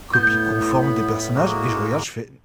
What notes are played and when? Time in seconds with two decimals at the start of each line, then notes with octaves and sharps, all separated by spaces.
0.14 A2 B3 G6
0.82 B3 B5
1.36 G#3 A#3 F#4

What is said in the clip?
copies conformes des personnages. Et je regarde, je fais,